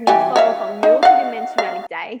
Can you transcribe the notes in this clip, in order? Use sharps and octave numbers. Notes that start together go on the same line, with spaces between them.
E3 G3 G#5
C#5 E5 F5
D#4
F5 F#5
F5